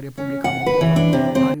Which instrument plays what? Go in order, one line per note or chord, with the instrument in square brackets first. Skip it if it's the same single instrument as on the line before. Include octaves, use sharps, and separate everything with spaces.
[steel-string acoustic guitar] C#4
F#5
B4
E3
D4
C3
C4